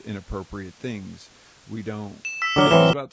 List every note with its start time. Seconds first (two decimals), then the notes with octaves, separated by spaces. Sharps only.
2.25 E7
2.42 E6 B6
2.56 D3 F#3 D6 F6 G7
2.71 E3 F#3 C4 E7